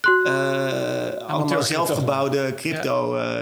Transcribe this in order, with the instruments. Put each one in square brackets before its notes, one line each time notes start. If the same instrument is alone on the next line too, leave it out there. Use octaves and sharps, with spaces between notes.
[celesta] F#4 C6 F#6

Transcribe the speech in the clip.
uh, allemaal zelfgebouwde crypto ja.